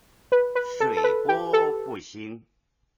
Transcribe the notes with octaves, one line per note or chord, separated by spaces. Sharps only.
B4
B4
A4
A4
B4
G4
A4